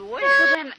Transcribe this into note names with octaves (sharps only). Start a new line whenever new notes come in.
C#5